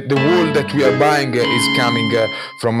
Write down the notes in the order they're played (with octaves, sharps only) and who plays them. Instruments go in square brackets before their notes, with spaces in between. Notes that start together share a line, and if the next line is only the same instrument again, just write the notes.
[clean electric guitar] G2 E4 E5 [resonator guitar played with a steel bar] A3
[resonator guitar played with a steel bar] D#4 G#4
[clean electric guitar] C#3 A3 B5 [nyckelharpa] C6